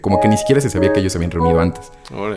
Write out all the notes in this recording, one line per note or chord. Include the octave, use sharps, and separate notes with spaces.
D#4 G#4 C#5 D#5 G#5
D#4 G#4 C#5
C#4 G#4 B4 F#5 B5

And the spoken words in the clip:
Como que ni siquiera se sabía que ellos se habían reunido antes. Órale.